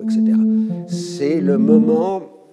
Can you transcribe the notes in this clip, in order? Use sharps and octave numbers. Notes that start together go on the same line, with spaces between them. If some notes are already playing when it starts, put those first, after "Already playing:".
Already playing: A3
F3
F3
F#3
A3
A3
A#3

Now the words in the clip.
etc. C'est le moment